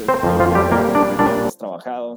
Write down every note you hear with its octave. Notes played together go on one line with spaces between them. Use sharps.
C4 C5
F2 F3
F3 F4
G3 G4
A#2 G3 A#3 A#4
D4 D5
A#2 G3 D4 D5